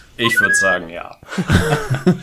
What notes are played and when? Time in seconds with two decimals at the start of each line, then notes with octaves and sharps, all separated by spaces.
0.24 C6
0.30 B6
0.36 F#6
0.42 G6
0.48 G#6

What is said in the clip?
Ich würde sagen, ja.